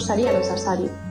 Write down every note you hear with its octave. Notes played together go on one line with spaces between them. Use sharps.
C4 A4 C#5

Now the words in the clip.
seria necessari